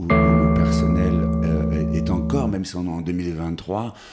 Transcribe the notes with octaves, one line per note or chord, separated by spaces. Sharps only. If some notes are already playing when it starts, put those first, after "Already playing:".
D2 E3 A3 C#5 D6 C7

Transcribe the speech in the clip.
le personnel euh, est encore, même si on est en 2023,